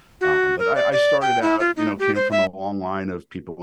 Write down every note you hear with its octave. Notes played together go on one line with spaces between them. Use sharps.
F#4
A#4
D5
D5
G5
E4
F4
D#4
G4
C5
E5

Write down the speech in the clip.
Um, but I, I, started out, you know, came from a long line of people